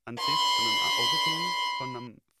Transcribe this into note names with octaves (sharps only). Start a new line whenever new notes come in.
B5 C6